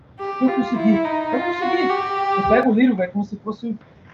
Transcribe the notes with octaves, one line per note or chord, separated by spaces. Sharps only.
G4
F4
E4
D#4
F4
F#4
G4